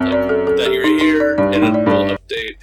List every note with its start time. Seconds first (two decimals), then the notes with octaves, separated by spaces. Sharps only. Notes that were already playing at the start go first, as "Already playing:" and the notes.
Already playing: F#2 C4
0.12 D5
0.29 A4
0.47 A4
0.66 G4
0.84 D#4
1.01 D#4
1.20 D5
1.38 G2 D5
1.55 D#4
1.62 A2
1.74 D5
1.86 G2 D5